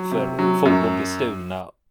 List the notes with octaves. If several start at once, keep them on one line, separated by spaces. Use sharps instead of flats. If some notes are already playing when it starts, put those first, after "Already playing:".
Already playing: F#3
C3
F#3
F#2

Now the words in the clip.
För fordon blir stulna,